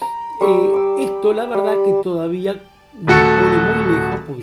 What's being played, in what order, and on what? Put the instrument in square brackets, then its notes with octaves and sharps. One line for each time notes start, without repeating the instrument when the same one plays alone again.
[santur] A#5
G3 C#6 E6
D6 E6
G3
[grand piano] D#1 A3 F#4 A4 C#7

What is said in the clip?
eh, esto la verdad que todavía nos pone muy lejos, porque